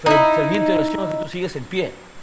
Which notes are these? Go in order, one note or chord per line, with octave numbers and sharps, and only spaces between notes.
D#4 E4